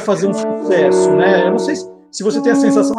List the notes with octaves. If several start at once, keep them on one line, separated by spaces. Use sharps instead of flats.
A3 D4
F#3 D4 E4 F#4 A#4
C#4